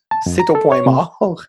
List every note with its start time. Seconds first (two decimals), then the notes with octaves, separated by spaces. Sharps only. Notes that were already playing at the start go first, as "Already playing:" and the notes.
0.11 A5
0.26 F2
0.39 A#5
0.55 A4
0.72 C#5
0.86 C3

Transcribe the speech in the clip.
c'est au point mort.